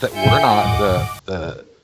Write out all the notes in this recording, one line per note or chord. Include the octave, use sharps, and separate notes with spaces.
F4 E5 G5 G#5 G6 C#7
D#5 F#5 D6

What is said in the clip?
that we're not the the